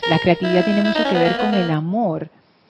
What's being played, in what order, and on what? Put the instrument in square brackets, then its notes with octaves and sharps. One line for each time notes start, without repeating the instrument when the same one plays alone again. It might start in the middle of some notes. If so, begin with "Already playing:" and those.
[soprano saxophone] A#4
E4
E4
D#4
C#4
B3
A#3
B3
A#3